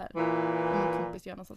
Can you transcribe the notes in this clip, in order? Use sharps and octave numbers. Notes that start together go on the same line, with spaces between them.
A#2 E3